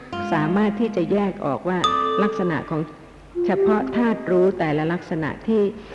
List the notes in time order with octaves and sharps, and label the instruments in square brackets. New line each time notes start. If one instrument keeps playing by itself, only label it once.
[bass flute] G#3 [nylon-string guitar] F4
[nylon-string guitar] A3 [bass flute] C4 [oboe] D5 [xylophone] D#6
[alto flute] F4
G4
C4
D#5
D#5